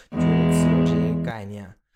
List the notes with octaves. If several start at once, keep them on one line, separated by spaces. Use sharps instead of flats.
E2 G#3